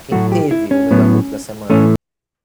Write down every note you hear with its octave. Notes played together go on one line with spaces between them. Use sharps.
A2 F#3 A3 F#4
G4
E4
C#4
A2 F#3 B3
A2 E3 A3 C#4